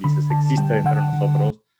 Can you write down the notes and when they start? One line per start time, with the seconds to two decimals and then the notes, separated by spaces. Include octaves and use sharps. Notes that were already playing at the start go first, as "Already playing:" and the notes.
0.04 D3 B5
0.30 D3 A5
0.57 G3 G5
0.85 D3 F#5
1.13 D3